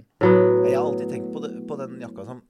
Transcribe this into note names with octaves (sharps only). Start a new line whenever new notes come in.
A2 F#3 B3